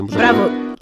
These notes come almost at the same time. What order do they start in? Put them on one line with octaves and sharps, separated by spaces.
D4 A#4 E4 F#4 B3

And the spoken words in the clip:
μου. πώς να το πω. Μπράβο.